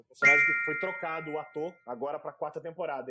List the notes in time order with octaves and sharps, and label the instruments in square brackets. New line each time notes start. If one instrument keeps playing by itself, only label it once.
[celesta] F6 A#6 C7 D7